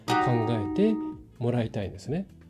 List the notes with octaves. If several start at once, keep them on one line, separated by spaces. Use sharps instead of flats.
D#4 F#4 G4